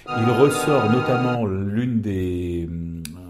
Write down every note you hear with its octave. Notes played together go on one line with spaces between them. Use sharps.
B2 D3 D#3 B3 D#6 F6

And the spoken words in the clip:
Il ressort notamment l'une des hum,